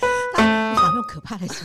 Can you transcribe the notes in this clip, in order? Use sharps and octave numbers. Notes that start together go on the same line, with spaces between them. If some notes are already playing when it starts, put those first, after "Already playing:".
B4
A3
D#6